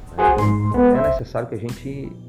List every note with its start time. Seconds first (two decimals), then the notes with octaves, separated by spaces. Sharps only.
0.18 F#4 G#4 C5 F#5 D#6
0.37 G#2 C6
0.71 G#3 B3
0.95 C5 E5